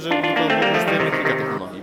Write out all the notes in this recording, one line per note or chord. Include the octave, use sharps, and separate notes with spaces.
D4 F4
D4 F4
A#3 D4
A3 C4
G3 A#3
F3 A3
D#3 G3
C3 D#3
C3 D#3
C3 D#3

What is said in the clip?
że wykorzystujemy kilka technologii.